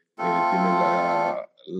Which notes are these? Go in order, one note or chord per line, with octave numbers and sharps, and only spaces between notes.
A3 C4 F4 A4